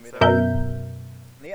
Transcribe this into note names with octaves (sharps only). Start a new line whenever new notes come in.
F#2 B2 A#4 E5 G6